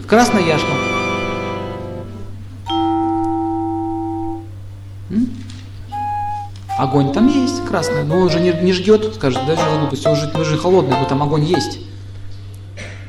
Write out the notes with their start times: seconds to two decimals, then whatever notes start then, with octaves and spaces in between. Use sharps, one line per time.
0.25 B2 F3 G3 B3 E4 D6
2.66 E4 G5 A#5
5.92 G#5
6.69 G5
7.14 F4
7.79 B4
8.10 C#5
8.28 D#5
9.36 C4
9.57 F3 A3 C4 C#4 D#4
10.05 E5
10.35 C5
10.92 A4 C5 F5
11.54 G#5